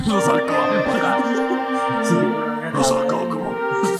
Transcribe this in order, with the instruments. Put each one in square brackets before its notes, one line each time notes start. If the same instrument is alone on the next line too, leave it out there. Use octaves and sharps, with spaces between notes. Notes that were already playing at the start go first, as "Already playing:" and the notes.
Already playing: [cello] C4
[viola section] A#4 D5
[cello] D4 [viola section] C5 D#5
[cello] C4 [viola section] A#4 D5
[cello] C4
[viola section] A#4 D5
[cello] A3
A#3
[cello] A#3 [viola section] A4 C5
[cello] C4 [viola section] G4 A#4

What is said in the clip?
Rosalca. Ven pa' acá. Sí, pero fíjate, Rosalca, ¿cómo?